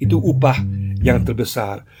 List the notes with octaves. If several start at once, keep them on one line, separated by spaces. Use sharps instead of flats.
G#2 G3
C3
G2
D2 A2 E3 F#3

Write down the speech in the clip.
Itu upah yang terbesar.